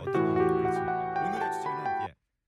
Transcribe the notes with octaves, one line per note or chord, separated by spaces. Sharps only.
G4
A2 E3 F#4
F#4
G4
F#5
G5
F#5
G5
G5
A5
B5
G5